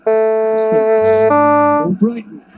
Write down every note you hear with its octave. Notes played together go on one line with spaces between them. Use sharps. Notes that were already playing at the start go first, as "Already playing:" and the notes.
A3
D4